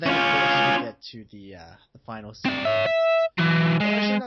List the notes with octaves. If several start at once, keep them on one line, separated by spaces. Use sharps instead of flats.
C#4 F4
C4 D5
C#5 E5
E5
E3 F#3
G#3